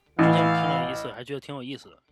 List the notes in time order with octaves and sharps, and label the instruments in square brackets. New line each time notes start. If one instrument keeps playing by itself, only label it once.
[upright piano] A1 [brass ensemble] E3 F5